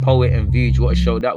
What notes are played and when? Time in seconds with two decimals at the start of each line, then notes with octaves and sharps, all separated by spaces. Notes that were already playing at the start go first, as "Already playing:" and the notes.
Already playing: C3
0.09 F2
0.30 C2
0.49 C3
0.70 C2
0.90 F3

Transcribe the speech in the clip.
Poet and Vuj, what a show that